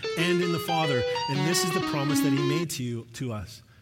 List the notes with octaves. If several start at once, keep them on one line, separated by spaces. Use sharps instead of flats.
A4
F4
G#4
G5
B4
A#5
F#3
F#4
F#4
D#4
C#4
F4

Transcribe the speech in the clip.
and in the Father. And this is the promise that He made to you, to us